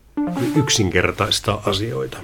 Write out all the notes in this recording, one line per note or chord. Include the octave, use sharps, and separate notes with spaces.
D4
F3
C#4
D4
A4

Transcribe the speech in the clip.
yksinkertaista asioita.